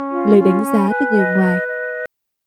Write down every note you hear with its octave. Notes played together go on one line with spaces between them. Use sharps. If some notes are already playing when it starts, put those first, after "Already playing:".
Already playing: C#4
F4
C#4
G#5
B4
D#5
B4
D#5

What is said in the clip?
lời đánh giá từ người ngoài.